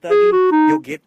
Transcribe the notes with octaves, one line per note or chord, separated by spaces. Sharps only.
G#4
F#4
D#4